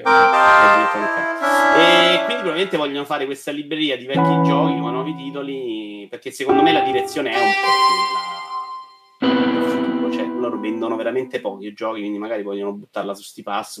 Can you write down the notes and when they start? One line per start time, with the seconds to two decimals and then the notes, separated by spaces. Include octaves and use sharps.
0.06 C4 A#4 G5 D6
0.33 G4 C5 D#5 F5 G5 A5
1.00 E4
1.42 C#4 D4 E4 E5
4.15 E3 C#4 F#5 B5
6.49 G4
7.34 G4
7.65 C6
9.22 B3 C4 E4 G4 B4